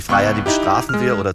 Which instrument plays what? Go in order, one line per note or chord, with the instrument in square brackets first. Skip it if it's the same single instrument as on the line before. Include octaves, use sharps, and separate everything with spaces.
[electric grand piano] C#2 B3 C#6 F#6
D#4 E4 G4
G#3 F6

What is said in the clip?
Freier, die bestrafen wir oder